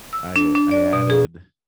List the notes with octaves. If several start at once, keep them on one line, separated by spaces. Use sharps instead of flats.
E6
D4
D4
D5
B2
G#4